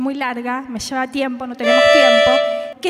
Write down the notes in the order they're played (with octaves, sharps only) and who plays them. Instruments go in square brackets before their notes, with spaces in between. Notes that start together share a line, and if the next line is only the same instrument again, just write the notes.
[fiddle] D5 E5